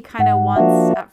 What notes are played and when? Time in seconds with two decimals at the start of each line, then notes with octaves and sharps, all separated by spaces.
0.19 G#2 F#5
0.56 F3 A#3 D4 F#4 E5